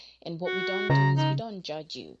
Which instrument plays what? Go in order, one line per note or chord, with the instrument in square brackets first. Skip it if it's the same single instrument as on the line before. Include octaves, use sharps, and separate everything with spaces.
[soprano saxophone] F#4
[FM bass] C#3 [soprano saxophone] A#5
[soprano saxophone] D#4